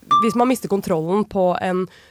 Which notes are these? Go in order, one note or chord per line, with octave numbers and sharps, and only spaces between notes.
D6